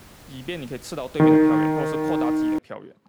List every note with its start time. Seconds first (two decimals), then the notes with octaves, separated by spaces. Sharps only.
1.20 D#3